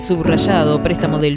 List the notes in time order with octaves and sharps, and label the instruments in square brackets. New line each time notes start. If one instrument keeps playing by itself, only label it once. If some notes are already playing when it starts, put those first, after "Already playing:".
Already playing: [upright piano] B3 A4
[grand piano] G#2 [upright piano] D3 F#3 C#4 E4
[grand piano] A2
A2
[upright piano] D3 G#3 C#4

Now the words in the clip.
subrayado, préstamo del